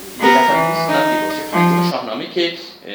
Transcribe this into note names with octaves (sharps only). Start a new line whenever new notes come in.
B3 A#4
E3
D#4
F3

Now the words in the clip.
یه نفر نویس به نام دیباچه پنجم شاهنامه که